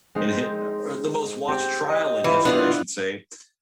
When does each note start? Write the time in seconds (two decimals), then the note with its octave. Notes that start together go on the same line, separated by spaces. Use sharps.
0.15 G#3 C4 D#4
1.48 C4 G4
1.89 D#5
2.24 E3 E4 F4 E5
2.45 B3 D4 F4 F#5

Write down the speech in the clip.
in the most watched trial in history, I should say